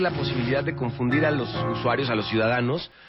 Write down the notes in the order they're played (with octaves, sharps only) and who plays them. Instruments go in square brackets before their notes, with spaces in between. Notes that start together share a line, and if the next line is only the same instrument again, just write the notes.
[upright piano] E2 A#2 C#3
A#1 E3 F#4 E6 A6
A#1 D#2 C5 C#6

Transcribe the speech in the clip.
la posibilidad de confundir a los usuarios, a los ciudadanos,